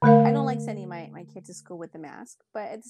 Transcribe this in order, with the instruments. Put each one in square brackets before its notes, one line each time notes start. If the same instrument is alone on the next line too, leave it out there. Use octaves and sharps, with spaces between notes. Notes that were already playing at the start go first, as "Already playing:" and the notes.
[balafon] D3 A3 A#4 F5